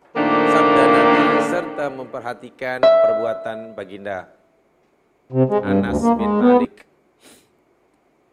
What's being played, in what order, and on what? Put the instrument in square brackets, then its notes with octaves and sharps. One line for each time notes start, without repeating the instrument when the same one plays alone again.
[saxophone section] A#2 D#3 F3 A3 A#3 D4
[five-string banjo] E5
[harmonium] C3
G#3
G2
D2
A#3
G#3
B3